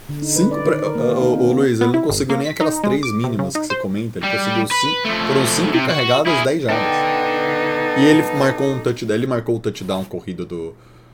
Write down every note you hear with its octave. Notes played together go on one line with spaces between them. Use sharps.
D3
D#4
B4
D5
D#3
A#4
A#3
G4
D#4
C4
B3
B3
E4
G1
A#3
B6
D#4
G#3
D6
C3
C#3
D#4
C5
G3
B4
F3 A3
C3
F#4
E4 G#4
B3 D#4 A4 D5 G5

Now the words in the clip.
Cinco ô, ô, Luiz, ele não conseguiu nem aquelas três mínimas que você comenta, ele conseguiu cinco... Foram cinco carregadas, 10 jardas. E ele marcou um touchdown, ele marcou o touchdown corrido do,